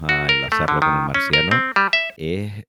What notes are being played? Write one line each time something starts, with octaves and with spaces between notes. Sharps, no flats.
F#4
A#4
A3
D3
D#3
C#4
A#4
C4
G3
E5